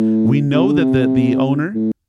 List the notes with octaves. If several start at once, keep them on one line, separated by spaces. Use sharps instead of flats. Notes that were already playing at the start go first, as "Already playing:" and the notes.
Already playing: A2
C3
D3
C3
A2